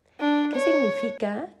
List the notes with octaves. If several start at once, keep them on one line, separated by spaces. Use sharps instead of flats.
D4
C#5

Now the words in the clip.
¿Qué significa?